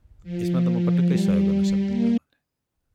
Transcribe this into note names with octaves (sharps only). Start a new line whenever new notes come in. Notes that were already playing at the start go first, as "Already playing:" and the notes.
F3
G3
A#3